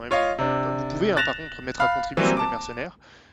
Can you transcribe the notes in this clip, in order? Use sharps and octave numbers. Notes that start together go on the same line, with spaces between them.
F4 C#5 D#5 F5
C3 D4
F#6 A6 A#6 E7 F7
F5 B5 F6
E3 F#3 G3 A#3 C4
A5 D6